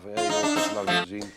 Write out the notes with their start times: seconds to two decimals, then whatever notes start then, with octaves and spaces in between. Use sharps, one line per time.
0.17 F4
0.29 D#4
0.43 D4
0.56 C4 D#4
0.87 F3 A3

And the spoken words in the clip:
van, hé hey joh, ik heb je lang niet gezien.